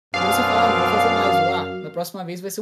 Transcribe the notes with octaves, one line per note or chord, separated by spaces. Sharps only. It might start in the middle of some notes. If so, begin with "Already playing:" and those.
F#2 B2 C4 D4 G#4 B4 D5 F5